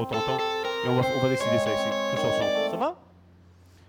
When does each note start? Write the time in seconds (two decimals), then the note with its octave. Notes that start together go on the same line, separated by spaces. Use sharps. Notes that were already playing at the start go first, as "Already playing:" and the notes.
Already playing: C4
0.14 A4
0.27 G4
0.39 A4
0.65 C4 A#4
1.03 C4 C5
1.41 G#3 C#5
1.67 C#5
1.79 C4
1.92 C#5
2.17 D#3 C#5
2.42 D5
2.55 A3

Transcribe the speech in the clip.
autant de temps, et on va, on va décider ça ici, tous ensemble. Ça va?